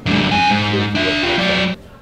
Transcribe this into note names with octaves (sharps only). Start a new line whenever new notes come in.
F#2 D3
F2 G#5
G#2
D4 E5
F4 G4
F#3 D5